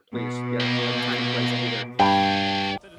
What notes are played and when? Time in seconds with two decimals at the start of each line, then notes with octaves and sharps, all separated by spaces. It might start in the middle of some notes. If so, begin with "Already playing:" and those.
0.14 B2
0.60 A#3 G4
1.99 G2 D4 C#5 G5